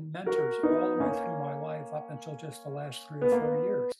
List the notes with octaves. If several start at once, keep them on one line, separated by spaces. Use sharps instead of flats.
F#4 A#4
B3 D#4
B3
A#3 C#4
B3
A#3
B3